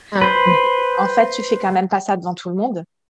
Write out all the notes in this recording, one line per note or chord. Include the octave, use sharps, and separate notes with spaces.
B4 C5